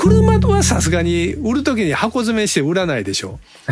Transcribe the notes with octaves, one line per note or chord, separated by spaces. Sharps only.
E1 F#3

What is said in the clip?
車はさすがに売るときに箱詰めして売らないでしょ。